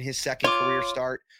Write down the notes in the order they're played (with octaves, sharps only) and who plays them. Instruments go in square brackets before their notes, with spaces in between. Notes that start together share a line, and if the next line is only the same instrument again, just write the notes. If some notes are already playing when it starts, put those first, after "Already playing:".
[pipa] F4 [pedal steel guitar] C#5 D6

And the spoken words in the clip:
his second career start.